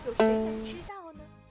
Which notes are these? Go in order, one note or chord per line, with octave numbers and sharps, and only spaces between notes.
A3